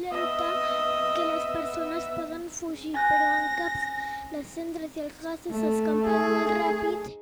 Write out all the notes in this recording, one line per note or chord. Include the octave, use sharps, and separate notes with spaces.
B3 D#5 E5
G#5 F#6 G6 A#6
A3
G#4